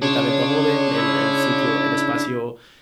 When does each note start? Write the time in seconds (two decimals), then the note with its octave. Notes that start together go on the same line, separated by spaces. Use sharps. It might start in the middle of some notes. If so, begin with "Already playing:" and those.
0.02 C#3 D4 F4 G#4 C#5
0.98 E4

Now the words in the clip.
de talento joven, el, el sitio, el espacio